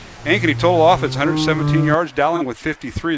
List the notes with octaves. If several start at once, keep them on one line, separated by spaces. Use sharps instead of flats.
A#2
C3
D#3
D3